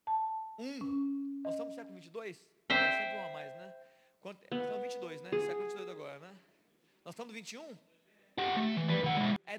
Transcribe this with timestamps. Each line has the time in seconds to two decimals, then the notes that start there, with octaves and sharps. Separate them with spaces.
0.07 A5
0.81 C#4
1.45 D#5
2.70 C5 E5 G5
4.52 B3
5.32 G#4
8.38 G4 F#5
8.57 A3
8.76 E3
8.88 G3 B4
9.04 D#3 F#5
9.17 G#3 E4